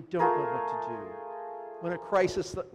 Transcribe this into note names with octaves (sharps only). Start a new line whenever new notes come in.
A3 F4 G#4 A#4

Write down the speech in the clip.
don't know what to do. When a crisis